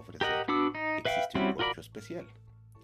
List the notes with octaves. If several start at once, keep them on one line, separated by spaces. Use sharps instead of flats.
G4 A#4 D#5 F#5
B3 D4 F#4 D6 E6
D#4
B4 E5 F5 G5
G3 C4 C#4 E4 F#4
F4 F#4 A#4 D5 B5